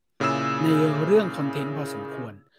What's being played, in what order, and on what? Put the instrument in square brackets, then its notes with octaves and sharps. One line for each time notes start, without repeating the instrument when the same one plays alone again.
[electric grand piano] A#2 C#3 E4 G#4 E6 E7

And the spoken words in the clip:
ในเรื่องคอนเทนต์พอสมควร